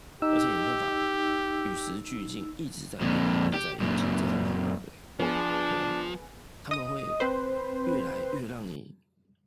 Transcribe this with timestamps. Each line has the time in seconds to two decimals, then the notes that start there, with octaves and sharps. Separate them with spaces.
0.22 D#4 G4 E6
3.01 F2 A#2
3.54 G4
3.80 F#2 A#2
5.20 F3 B3 D4 G#4
6.71 D#5 D#6
7.20 C4 B4 C5